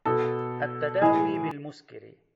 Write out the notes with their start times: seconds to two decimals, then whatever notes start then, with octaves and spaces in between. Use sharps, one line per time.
0.05 B2 A4
1.01 A2 E3 G#4